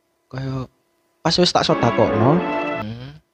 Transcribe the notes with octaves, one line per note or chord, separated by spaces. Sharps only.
G3 A3 C#4 E4 C#5
D3 E3 F3 B3 C#4
D4 E5